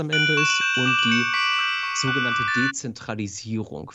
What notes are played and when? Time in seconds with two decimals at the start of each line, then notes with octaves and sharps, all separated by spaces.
0.13 F#6 D7 F#7
0.37 C#6 E7
0.50 F#7
0.61 G6 E7
0.75 F#7
0.86 D6 E7
0.99 F#7
1.10 G6 C#7 E7
1.34 C#6 B6 D7
1.59 E6 G6
1.83 C#6
2.08 F#6
2.32 D6
2.48 A6
2.56 F#6